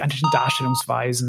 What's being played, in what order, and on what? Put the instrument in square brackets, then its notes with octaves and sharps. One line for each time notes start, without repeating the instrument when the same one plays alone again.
[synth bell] A#5 D#6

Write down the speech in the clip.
einzelnen Darstellungsweisen.